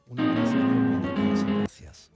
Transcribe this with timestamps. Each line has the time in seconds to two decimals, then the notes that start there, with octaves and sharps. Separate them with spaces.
0.18 A#2 F3 C4 D#4
0.36 A#3 C#4
0.51 A#2 F3 G#3 C4
0.83 G2 F3
1.04 C#4
1.16 G2 F3 G#3 C4
1.48 G#3 C4